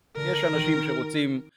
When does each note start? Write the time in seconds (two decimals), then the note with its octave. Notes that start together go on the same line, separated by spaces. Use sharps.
0.16 D3 A#4
0.54 D#3